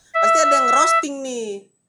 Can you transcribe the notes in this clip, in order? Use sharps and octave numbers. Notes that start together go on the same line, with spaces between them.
E5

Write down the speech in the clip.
pasti ada yang roasting nih